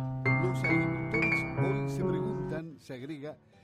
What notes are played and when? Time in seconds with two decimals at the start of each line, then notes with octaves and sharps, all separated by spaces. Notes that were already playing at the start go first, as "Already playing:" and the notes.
Already playing: C3
0.25 C3 C7
0.64 C#7
0.69 E3 C7
1.14 E3 C#7
1.22 D7
1.32 C#7
1.57 C#3
2.02 F#3